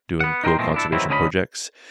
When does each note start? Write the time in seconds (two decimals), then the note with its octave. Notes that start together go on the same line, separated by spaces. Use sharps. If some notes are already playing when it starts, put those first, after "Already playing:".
0.21 B3 F#5
0.44 D#4 A#4 D#5 G5 C6
0.58 A#2 E3 F3 G#3 A3 C4
0.74 D4 E4 A4
0.92 D#3 E3 F#3 C4 E4
1.09 D2 D3 C#4 D#5 G5 B5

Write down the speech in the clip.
doing cool conservation projects